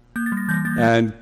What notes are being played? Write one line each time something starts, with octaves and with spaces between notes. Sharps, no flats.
A#3 G6
A6
G3
A#6
E3 G6
A#3 A6